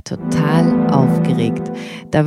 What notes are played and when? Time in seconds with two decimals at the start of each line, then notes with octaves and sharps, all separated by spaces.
0.17 E3 F3 G3 A3 B3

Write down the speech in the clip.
total aufgeregt. Da